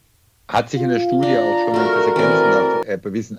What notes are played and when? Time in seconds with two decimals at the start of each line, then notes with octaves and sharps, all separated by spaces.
0.76 F4
1.23 D4 A#5
1.74 A3 F#4 A#4
2.16 E3 C4 A#4 D5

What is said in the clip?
Hat sich in der Studie auch schon, wenn ich das ergänzen darf, äh, bewiesen.